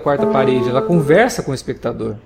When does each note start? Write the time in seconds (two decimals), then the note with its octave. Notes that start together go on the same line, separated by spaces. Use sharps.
0.19 A3 G#4
0.37 G#4
0.56 F#4
0.74 A4
0.93 G#4
1.05 A4